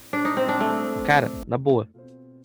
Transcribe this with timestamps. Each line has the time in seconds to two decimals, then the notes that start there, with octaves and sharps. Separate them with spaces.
0.13 D4
0.25 D#4
0.37 C4
0.49 D4
0.60 A3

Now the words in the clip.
Cara, na boa.